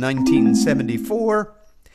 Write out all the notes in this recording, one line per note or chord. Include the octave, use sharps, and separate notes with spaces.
C4
E4
A3
G#3